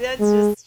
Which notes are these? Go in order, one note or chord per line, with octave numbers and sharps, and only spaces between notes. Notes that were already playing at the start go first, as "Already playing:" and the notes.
G#3